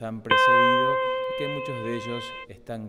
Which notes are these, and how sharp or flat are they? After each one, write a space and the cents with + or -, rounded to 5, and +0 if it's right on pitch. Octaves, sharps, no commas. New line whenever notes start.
C5 -15